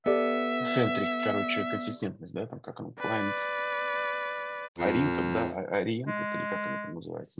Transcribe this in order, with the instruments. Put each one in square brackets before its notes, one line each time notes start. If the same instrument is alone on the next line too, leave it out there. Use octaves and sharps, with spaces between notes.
[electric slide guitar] B3 [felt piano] G4 A4 D5 [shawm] E5
[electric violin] B4 D5
[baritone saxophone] F2
[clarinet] G#3